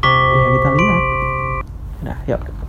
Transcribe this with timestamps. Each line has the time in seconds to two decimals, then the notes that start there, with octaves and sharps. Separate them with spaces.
0.03 C3 C#6 D6 B6
0.78 C6 D7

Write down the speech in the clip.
Iya kita lihat. Nah, yuk.